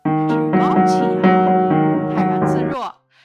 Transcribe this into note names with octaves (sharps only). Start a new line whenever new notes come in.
D#3
A#3
F#3
F#3
A#3
F#3
F#3
D#3
D#3
F#3
D#2